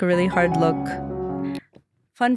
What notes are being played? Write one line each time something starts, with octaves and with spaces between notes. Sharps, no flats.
C#2 B5
F#3 G#5
C#3 F#5
C#2
C#2
F#3
C#3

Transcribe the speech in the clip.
a really hard look. Fun